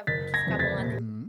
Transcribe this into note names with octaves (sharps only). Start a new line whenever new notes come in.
F#1 A6 B6
G#6 A#6
E2 C3 F3 A3
A6 B6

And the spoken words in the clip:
Que ficavam lá dentro Uhum.